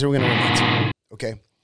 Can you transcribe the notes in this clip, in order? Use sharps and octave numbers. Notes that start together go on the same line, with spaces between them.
G#2 B2